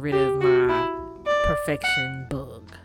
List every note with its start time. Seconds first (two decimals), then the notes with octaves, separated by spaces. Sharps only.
0.12 G4
0.41 F#4
0.69 E4
1.26 D5
1.84 F#5